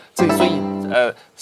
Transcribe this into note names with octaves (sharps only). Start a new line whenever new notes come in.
G2 G3 D4 G4 C5
E4 A4
C4 E4